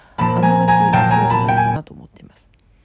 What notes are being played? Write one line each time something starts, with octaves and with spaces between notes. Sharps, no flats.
A#2 F3 A#3 A5 B5
G#5 A#5
G#5 A#5
A#2 F#3 A#3 G5 A5
G#5 A#5
A5 B5
G5
G#5